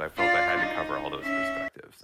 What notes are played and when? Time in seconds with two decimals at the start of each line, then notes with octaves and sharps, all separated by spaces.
0.17 F4 D5
0.58 D#4
1.19 C#4 E5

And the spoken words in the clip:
I felt I had to cover all those perspectives,